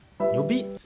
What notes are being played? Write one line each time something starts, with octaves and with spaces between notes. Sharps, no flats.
G3 B4 E5